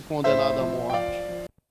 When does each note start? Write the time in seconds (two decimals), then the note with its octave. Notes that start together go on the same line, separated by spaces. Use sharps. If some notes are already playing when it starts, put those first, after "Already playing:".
0.24 A2 C5 E5
0.59 F3
0.90 G5
0.94 F3 D5 F5
1.28 F3